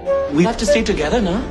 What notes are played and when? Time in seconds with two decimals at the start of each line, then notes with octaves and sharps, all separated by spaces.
0.07 C#5
0.68 D5